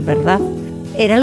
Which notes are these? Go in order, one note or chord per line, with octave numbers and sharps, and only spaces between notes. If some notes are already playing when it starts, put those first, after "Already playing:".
Already playing: G2 E3 G#3 B3
A4
G#4
E3 G#3 B3 F#4